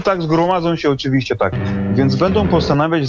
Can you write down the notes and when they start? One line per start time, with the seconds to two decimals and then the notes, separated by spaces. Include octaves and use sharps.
1.52 G2 B2
2.27 F2 E3
2.42 D#1 B1 F3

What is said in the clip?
tak, zgromadzą się oczywiście tak. Więc będą postanawiać